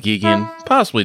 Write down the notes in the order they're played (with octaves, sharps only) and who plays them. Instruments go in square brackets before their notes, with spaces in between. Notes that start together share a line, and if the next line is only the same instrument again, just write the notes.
[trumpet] E4